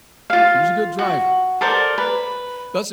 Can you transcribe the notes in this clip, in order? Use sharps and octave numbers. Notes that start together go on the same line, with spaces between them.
F4 F5
F#4
A4 A#4 C5 D5
B4